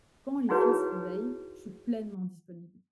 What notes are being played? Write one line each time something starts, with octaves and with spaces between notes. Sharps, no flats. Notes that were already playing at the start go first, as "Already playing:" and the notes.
D#4 E4 F#4 G#4 B4 C#5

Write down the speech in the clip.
quand les filles se réveillent, je suis pleinement disponible.